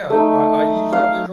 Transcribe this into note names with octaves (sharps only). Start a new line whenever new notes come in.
A3 D#4
F5